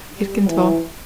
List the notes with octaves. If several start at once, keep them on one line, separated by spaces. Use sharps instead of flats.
G3
E3